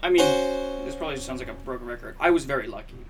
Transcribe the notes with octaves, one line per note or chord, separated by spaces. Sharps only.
C#4 F#4 C5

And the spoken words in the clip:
I mean, this probably just sounds like a broken record. I was very lucky.